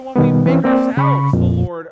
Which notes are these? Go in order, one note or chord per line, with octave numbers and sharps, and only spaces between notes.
B2 D#3 G3 B3
E3 C4 C#4
A#3 C4 D5
C#3 B5 C#6
F2 A#2